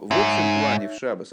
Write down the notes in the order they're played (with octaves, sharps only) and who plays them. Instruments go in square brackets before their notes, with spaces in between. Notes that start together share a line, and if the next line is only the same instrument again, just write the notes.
[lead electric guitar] G#2 [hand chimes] D#4 C#5 E5